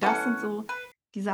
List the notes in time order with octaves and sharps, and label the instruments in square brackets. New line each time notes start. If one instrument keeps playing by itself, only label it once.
[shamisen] E3 A4 [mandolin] C#4 F#5
[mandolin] B4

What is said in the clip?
Das sind so diese